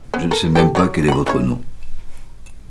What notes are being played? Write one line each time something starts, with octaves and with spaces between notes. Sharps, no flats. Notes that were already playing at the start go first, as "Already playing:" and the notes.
B3 C#4 C5
A4 A#4
G4 A4 G5
F#3 C#5 D5
F#5 B5
E3 C#4 C#5